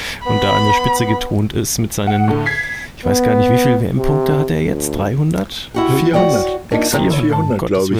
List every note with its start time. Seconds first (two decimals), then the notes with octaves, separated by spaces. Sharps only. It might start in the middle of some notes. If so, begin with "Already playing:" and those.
0.26 B3 B5
2.07 F#5
2.28 A2 D3
2.46 G#6 B6 C7
3.05 B3
3.98 C3
4.65 D2
5.74 E4 F#4 G4
6.13 F#4 C#5 D5 G5
6.71 F2 A#3 D4 D#4
6.93 C3 D#3 E4 G4
7.10 E4 C#5
7.32 A5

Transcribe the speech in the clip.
und da an der Spitze getont ist mit seinen ich weiß gar nicht, wie viele WM-Punkte hat er jetzt? 300? Irgendwas? 400, exakt 400, 400 glaube ich.